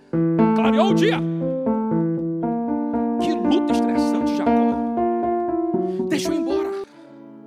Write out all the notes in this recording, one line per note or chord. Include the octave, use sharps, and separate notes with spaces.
E3
A3
A3
E3
E3
C4
A3
E3
E3
A#3
D4
A#3
F4
D4
A#3
D4
D4
A#3
A#3
F4
F4
E4
F#3
F#3
E4
G4